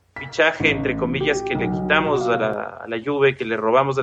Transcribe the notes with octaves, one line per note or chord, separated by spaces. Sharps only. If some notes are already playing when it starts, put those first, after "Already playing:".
B6
A1
G4
B1
F#4
F5
B2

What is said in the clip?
fichaje, entre comillas, que le quitamos a la, a la Juve, que le robamos a